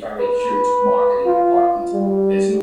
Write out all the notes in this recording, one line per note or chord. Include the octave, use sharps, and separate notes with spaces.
B4
F4
G3